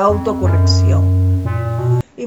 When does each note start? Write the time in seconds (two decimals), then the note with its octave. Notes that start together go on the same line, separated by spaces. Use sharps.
0.10 F2
0.43 F#2
1.45 A#2
1.78 B2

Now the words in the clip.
autocorrección. Y